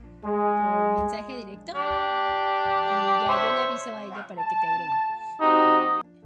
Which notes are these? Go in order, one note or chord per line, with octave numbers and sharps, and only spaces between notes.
G#3
D4 G4
C5 C#5 E5
A5
C4 D#4 F#4 G4